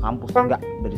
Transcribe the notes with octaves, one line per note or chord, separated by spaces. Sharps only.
B3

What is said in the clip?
kampus enggak dari